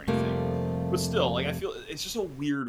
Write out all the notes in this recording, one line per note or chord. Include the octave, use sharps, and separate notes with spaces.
F2 C3 F3 G3 A3 A#3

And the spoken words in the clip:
anything." But still, like I feel it's just a weird